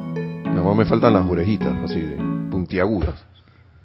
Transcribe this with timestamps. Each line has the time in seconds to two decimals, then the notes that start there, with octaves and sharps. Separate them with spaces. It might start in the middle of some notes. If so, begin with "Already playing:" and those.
Already playing: E3 G#3 B3 C#5
0.16 A4
0.45 E3 G#3 C#4
1.02 F#3 C#4
1.61 F#3 B3 G#4
1.90 G#4
2.18 E3 A3 C#4